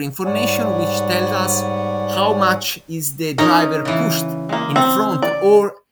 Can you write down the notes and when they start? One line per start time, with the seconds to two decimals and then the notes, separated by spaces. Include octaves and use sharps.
0.25 G#2 G3 C#5 D5 F#5 G#5
3.38 C#4 D#4 A#4 A#5
3.85 C#3 E3
4.49 G#3 A#3
4.76 C4
5.22 D5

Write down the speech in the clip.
information, which tells us how much is the driver pushed in front or